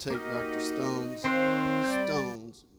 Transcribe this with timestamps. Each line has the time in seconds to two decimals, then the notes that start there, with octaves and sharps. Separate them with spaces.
0.10 A#3 D#4 F#4 G4 D#5 F6
1.24 D#3 C4 C5 C#5 F5 C6 F#6
1.84 G3 D5 G6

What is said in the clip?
to take Dr. Stone's stones